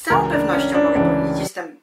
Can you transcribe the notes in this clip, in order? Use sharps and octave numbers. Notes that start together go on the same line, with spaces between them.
C#2 C#3 E3 A#4
D4
C#4
D4
C#2 C#3 E3 D4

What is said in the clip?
całą pewnością mogę powiedzieć, jestem